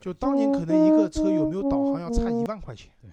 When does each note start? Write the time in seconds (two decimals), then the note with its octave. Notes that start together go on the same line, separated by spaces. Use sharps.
0.24 C#4
0.70 D#4
1.16 D#4
1.61 C#4
2.08 A#3